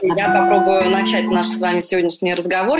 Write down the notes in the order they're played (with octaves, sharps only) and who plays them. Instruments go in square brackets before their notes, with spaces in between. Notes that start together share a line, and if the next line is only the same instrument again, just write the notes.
[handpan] G3 F4 [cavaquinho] F#5
[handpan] A3 A4 [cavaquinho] B5